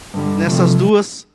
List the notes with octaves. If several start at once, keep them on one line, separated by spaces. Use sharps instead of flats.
G2 D3 G3
C3 F3 A3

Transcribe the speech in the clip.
nessas duas